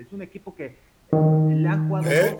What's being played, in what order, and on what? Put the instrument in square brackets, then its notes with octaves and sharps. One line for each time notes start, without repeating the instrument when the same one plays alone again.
[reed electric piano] D#3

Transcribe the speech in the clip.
Es un equipo que eh, le han jugado ¿Eh?